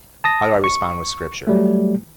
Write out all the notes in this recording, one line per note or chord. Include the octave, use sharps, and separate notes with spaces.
A5 D#6 A#6
C#6
F#3 G3 A3